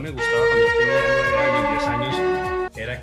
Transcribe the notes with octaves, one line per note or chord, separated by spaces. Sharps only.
A#4
C#5
D4
F#4